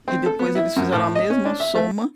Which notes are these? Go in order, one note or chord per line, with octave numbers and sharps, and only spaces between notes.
C4
A4
B3
E4
F#2
A2
D#5
C#4
D4
E5
A3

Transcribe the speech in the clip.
E depois eles fizeram a mesma soma.